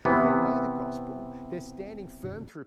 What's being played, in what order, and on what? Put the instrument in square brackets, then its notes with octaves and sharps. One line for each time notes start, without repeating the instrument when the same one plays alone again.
[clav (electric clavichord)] C3 E3 B3